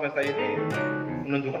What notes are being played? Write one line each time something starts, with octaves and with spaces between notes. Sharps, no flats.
G#4 A4
G#2 D#5 A#5
D#3 E3 A3
C#3 F3 G#3 D#4 F#4 D5
E2